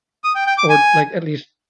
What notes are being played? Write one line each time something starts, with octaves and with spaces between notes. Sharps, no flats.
D#6
G5
G5
D6
G#5